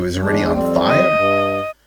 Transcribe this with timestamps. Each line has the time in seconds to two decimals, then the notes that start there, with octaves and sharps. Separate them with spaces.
0.22 E2 G#3 D4
0.53 F2 G3 C4
0.87 D#5
1.17 G2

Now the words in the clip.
was already on fire